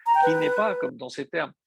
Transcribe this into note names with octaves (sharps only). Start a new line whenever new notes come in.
A#5
G5
B4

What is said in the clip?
qui n'est pas comme dans ces termes,